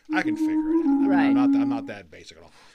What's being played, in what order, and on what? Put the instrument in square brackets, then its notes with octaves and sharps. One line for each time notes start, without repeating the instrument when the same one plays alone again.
[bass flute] D#4
D#4
D#4
E4
C#4
C#4